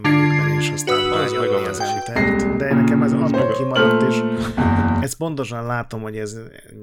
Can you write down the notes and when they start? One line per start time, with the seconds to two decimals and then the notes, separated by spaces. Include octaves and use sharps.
0.04 D3 D4 F4 G#6 C7
0.87 F#4 B4 D#6 E6
1.80 G5
2.16 D#1 C2 G#3 A#6 C7
2.70 D#2 A#2 C#3
3.34 C5 C#5
3.76 A#2 A3 C5 F6 F#7
4.57 F#1 E2